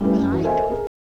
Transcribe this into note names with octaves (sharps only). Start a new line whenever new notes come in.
G3 A3 C#4 E4 B4
F#2
E3 F#4
A4 A#4 C5 D#5 E5 G#5
G#4 A#4